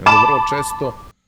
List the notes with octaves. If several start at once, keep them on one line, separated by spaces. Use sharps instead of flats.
A5 B5 D6 E7